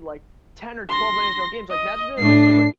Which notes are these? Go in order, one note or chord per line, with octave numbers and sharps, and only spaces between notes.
C6 A#6
D#5
A2 D4 C7